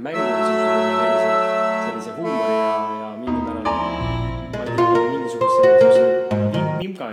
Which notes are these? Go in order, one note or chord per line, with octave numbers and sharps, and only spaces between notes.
F#3 A3 E5 E6
A3 E4
D#2 B2 D#4
D2 F3 C4 E4 D5 G#5 A#5 C6
A1 A#2
G#3
A#2
F4
A#4
C5
F#4
A#3
F#4
G#2
D#3